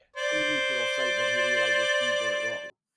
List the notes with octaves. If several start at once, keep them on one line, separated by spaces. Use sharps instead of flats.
C5 D5